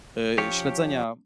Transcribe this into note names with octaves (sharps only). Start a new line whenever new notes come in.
F3 C#4 G4 C#5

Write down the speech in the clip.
y, śledzenia